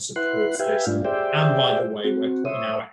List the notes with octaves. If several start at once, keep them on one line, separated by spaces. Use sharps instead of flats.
E4 B4 F#5 C6 F#6
G4 B4 E5 F5 G5 G#5
G#2 G3 A3 D4 F4
G4 G#4 C5 D5 E5 G5
C4 F#4
C5 C#5 E5 D#6